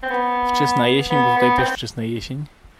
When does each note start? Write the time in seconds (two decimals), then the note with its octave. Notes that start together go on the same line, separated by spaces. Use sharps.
0.03 C4
0.10 B3
1.10 B3
1.36 B3
1.57 C4